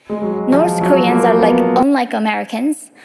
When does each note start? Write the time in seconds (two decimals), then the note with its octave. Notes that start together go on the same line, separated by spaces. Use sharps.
0.10 G#3
0.22 F#3
0.52 F3
0.81 F#3
1.10 A#3
1.39 B3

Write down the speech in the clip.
North Koreans are like unlike Americans.